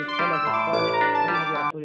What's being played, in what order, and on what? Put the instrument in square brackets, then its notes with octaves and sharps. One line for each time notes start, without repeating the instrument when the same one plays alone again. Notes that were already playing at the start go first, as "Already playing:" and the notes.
Already playing: [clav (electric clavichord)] D4
[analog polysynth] C6
D6
[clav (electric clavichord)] G3
[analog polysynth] E6
[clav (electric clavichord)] A2 [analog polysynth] C6
[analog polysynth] D6
[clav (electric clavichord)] A1 [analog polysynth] D6
[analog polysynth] A#5
[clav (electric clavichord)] D4
[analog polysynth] A5
[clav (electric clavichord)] G3
[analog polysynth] D6
[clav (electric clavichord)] D3 [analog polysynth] D6